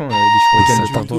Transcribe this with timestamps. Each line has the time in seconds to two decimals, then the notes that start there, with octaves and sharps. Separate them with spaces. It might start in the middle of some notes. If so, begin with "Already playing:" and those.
0.10 A#5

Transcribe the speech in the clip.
Hein. Des Les shurikens et tout.